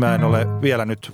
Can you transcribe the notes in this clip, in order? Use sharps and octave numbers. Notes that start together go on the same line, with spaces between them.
F3
D#3
G#2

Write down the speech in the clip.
Mä en ole vielä nyt